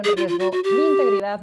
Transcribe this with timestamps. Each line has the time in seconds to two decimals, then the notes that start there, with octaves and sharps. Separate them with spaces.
0.04 G#4
0.17 F4
0.28 F4
0.40 F#4
0.52 F#4
0.64 G4